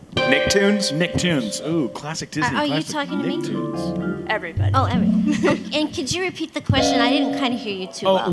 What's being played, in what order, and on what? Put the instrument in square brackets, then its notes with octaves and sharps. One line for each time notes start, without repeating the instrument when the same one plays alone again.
[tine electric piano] C5 D5 [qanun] G5
[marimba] G3 B3 D4 E4 F4
D3 B3 D4
E4 A4 D5 C6 D6
E2 F3 F#3 C5 D#5 F5
F#3 G#3 D#4 F4 G4
[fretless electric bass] G2 A#2
F#3 G#3 A3 B3
[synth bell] C#4 B4 D5 D#5 F5 F#5